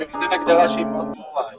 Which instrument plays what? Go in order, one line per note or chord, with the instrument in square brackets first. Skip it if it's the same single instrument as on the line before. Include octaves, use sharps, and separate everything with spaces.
[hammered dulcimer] D4 G#4 G#5 A#5
C#3 A3 C4 D4